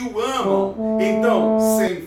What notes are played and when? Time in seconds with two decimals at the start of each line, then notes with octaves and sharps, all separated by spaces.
0.42 G3
0.78 A3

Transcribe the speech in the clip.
o amam. Então, sem